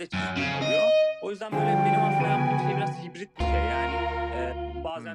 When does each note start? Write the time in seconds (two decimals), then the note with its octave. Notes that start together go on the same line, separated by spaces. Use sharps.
0.13 F#2
0.36 C#3
0.62 D#5
1.52 D3 F3 G3 F4 F#4 G#4 G5
2.19 C#3 B3 F#4 B4 G#5 D#7
3.40 D2 F4 A#4